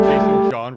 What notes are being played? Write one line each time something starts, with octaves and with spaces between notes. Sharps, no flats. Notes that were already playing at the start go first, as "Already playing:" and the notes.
Already playing: G3 A3